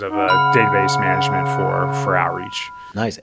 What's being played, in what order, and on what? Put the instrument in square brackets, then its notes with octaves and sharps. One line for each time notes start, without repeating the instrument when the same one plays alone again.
[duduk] D#4 [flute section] F#5
[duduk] C#3 [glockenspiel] B5 F6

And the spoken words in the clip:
of uh, database management for for outreach. Nice.